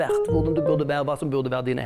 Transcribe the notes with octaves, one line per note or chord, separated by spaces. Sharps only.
G#4
A#1 G#2 F3 A#4
D5
D#3 C5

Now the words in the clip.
verdt, hvordan du burde være, hva som burde være dine